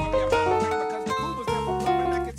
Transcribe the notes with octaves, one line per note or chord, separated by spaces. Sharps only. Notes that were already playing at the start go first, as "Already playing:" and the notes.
Already playing: D#4
C5
D#4 A#4
F#4
A4
F#5
C5
A4 A#4
F#4
F4 F#4
F4